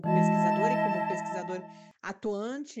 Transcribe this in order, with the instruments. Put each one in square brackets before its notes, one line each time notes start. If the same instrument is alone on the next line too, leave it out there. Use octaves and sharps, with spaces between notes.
[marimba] E3 G#3 F#4 [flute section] E4 D#5 A5